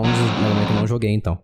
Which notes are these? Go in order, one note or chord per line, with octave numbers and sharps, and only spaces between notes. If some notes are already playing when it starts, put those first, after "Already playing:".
F2 F#3